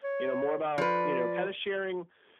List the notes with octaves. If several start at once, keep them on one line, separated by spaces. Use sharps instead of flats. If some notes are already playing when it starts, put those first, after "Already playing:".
C#5
F3 B4 D5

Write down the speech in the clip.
You know, more about you know, kind of sharing,